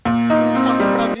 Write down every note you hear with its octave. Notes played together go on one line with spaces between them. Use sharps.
A#2
D#4
C4
G3